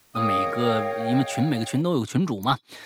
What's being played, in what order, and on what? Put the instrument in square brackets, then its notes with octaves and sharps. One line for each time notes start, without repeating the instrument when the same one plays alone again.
[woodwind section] G#4 A#4 D#5 [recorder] C#5 [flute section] F5 G5 [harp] D#6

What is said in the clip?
那每个因为群每个群都有群主嘛，